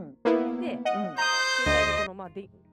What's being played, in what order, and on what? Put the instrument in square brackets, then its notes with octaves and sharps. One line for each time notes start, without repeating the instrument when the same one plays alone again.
[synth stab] A#3 B3 E4
D#5 F#5
[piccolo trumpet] C5 [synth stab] A#5 D#6 [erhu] G6
[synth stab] D2 [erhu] D#5